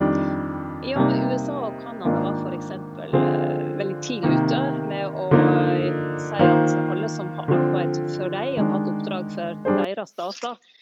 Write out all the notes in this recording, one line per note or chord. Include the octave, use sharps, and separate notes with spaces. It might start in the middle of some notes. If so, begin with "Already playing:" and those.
Already playing: F2 D#3 G3 D4
C3 G3 A#3 D#4
G#2 D#3 A#3 D4 F4
D3 F3 C4 F4 G#4
C3 D#3 A#3
D3 F3 A#3 D#4
D#3 A#3 F4 C5
D3 F3 C4
D#3 G#3 D4
G3 D4 G#4 C5